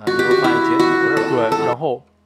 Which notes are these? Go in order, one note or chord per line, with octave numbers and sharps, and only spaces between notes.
F#4
G4
F#4
E4
F#4
A4
A4